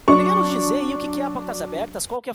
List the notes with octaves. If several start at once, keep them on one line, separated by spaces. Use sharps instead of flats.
F#3 D4 C#6